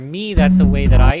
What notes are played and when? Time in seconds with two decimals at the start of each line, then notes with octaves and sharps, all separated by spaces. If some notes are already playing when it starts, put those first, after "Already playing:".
0.37 F#3
0.63 D1
0.86 G1